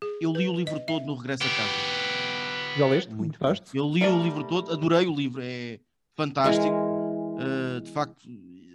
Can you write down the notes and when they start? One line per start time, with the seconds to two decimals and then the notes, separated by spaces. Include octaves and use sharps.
0.02 G#4
0.35 B4
0.67 D#5
0.88 E5
1.41 B3 G4
4.01 G3 A3 A#4 D5
6.44 E3 G#3 A#4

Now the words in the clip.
eu li o livro todo no regresso a casa. Já leste? Muito Gostaste? Eu li o livro todo, adorei o livro, é fantástico. Uh, de facto,